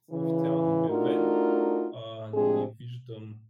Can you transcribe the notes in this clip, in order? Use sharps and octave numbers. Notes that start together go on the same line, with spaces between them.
C#3 E3
A3 D4 D#4 F4 F#4 A#4
C3 F3 G#3 C4 D4 G#4